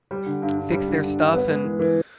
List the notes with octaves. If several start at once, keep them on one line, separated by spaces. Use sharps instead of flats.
G3
D3
G2
G2
G3
D3
G2
G2
B3
G#3
E3
E3